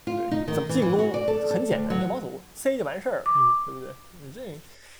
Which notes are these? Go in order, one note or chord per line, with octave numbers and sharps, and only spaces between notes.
F4
D#4
D#3
E3
E3
F#4
D5
A4
A4
D2
F#3
D6